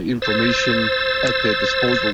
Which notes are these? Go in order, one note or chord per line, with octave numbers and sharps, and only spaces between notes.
C5 E6 A6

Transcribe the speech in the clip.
information at their disposal.